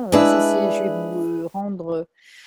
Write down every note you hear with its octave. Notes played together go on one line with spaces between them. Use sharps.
G#3 D4 E4 G#4 B4